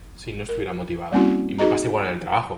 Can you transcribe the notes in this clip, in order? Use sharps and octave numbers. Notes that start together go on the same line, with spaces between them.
A#4
G3 A#3 C4 C#4 E4 F#4
D#4 F#4 G#4 D#5 A#5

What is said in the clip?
si no estuviera motivado. Y me pasa igual en el trabajo.